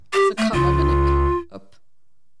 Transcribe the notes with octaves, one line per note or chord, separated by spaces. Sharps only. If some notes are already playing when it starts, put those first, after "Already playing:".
G4
A3
C#2 F4